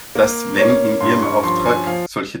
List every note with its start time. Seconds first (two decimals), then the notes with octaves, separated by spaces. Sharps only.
0.15 A#3
0.58 C#4 C#5
1.01 G2 C6
1.23 C#6
1.44 F3 C6
1.66 G#5
1.87 F3 F5